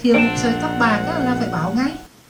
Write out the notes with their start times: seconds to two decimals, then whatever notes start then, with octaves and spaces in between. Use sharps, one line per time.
0.14 A#1 C4 D4 F#5 D7 E7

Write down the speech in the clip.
hiện một sợi tóc bạc á, là phải bảo ngay.